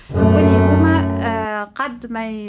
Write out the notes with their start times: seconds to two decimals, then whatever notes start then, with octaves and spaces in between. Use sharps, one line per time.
0.12 F#2 A3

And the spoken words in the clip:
واللي هما آه قد ما